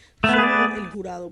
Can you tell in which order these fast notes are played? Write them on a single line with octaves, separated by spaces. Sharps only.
A3 B3 B4 G#4 D5